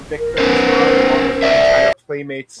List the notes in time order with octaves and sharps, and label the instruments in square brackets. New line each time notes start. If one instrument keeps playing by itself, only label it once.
[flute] A#4
[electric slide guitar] C#4 B4 C5
D5 E5